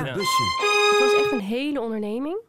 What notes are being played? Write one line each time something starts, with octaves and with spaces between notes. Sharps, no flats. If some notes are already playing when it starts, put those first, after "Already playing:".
C6
G#4 D#6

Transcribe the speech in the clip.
Met een busje? Het was echt een hele onderneming.